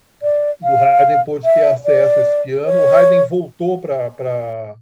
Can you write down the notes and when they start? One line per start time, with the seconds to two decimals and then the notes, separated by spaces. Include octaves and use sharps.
0.23 D5
0.64 F5
1.45 E5
1.85 D5
2.66 C#5